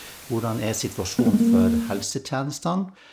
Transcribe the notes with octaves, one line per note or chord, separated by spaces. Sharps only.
B3
A#3
G#3
A#3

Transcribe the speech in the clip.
Hvordan er situasjonen for helsetjenestene?